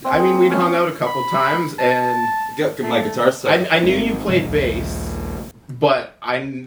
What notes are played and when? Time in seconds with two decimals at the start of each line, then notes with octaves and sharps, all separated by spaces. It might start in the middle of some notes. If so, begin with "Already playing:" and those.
0.04 C4
0.19 G#4
0.33 A#3
0.50 C#4
0.67 F5
1.07 B5
1.79 A5
2.83 A3
3.83 G#1 G#3 C4
4.28 G#2 C#3 F#3 G#3
4.45 A#1 D#2